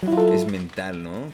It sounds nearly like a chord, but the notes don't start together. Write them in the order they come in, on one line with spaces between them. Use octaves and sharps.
F#3 E4 F4 A4